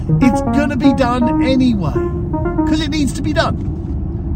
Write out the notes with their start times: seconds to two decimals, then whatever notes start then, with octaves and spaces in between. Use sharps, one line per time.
0.09 D#3
0.22 C#4
0.33 C#4
0.47 A#3
0.84 C#4
1.21 D#4
1.95 F4
2.33 D#4
2.45 F4
2.58 D#4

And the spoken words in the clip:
It's going to be done anyway because it needs to be done.